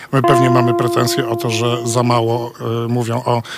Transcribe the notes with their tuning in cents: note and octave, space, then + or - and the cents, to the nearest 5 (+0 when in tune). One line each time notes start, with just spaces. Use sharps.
F4 -20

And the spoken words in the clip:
My pewnie mamy pretensje o to, że za mało e, mówią o